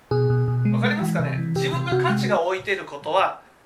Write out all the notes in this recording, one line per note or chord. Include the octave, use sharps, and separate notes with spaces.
B2 G#4
B2
B2
G#3
G#3
E3
C3
E3
C3 G4
C3
C3 F#4
G#3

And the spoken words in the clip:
わかりますかね？自分が価値が置いてることは